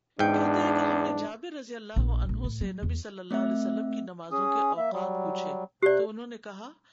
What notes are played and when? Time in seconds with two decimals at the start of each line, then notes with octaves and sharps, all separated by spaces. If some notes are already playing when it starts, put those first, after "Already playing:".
0.19 E2 G#2 D4 G5
1.96 A#1
2.29 A#1
2.44 A2
2.61 F#3
2.83 E2
3.31 A3 C4 E5
4.32 C#4 G#4 D#6
4.77 A#3 E5
4.91 F#3 G3
5.83 C3 G4 D5 F#6